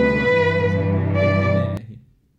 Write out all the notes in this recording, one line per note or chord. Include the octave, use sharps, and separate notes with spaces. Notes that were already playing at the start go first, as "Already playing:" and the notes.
Already playing: D2 C3 G3 B4
G2 E3 G3
D5